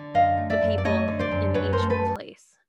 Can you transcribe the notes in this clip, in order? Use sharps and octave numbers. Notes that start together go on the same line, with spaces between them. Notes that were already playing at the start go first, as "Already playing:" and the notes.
Already playing: D3
F#2 D#5 F5
A3
D5 E5
F#2
D5
A3 C#5 D#5
D3
C5 D5
F#2
F#2 B4 C#5
A#4 C5
A3
A4 B4